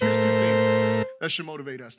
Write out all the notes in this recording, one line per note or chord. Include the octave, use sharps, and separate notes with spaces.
A2 A3 A#4 C5